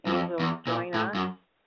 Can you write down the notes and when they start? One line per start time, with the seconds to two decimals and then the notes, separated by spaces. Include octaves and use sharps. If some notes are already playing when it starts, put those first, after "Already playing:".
0.07 F#2
0.12 F2
0.40 E2
0.67 A#2
0.94 A2
1.15 F#2